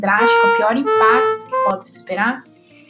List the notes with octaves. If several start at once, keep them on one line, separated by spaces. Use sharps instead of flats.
A#4
A4
C5